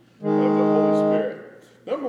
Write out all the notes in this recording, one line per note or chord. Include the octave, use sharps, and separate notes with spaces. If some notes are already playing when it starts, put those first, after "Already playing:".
D#3 G#3